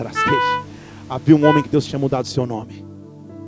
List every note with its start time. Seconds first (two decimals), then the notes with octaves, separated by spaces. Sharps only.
0.16 A4
0.28 B4
1.44 B4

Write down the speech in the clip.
Havia um homem que Deus tinha mudado o seu nome.